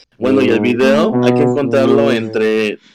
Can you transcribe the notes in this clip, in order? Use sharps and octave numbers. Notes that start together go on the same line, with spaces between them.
G#2
A3
B2
A#2
A2